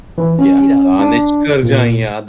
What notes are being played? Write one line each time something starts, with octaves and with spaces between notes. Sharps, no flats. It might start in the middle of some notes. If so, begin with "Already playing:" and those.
E3
C#4
D4
A#2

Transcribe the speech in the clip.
Ya Biraz. daha ne çıkaracaksın ya?